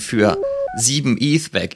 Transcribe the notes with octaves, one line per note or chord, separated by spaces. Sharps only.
E4
G4
C#5
F#5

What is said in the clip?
für sieben ETH weg.